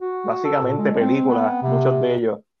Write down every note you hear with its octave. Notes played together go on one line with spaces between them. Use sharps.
F#4
A4
A#2
G#3
C4
B3
C3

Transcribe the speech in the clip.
básicamente películas, muchos de ellos,